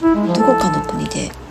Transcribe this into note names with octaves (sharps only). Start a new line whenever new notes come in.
E4
G#3
F3
A4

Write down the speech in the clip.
どこかの国で